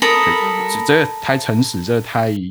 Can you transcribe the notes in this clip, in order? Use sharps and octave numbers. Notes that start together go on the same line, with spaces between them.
A4 A#4 B5 D#6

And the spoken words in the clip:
可是这这个太诚实，这个太